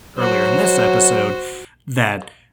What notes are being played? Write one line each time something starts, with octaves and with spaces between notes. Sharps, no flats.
F#3 F#4 C5